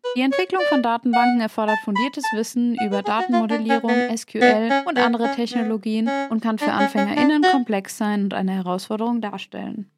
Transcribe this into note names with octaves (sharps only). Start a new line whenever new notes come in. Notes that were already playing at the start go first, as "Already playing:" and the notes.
B4
C#5
D5
F#5
A5
B5
A5
F#5
B4
G#4
F#4
F4
D4
C#4
B3
B3
C#4
B3
C#4
B3
C#4
D4
C#4
C#4
D4
F#4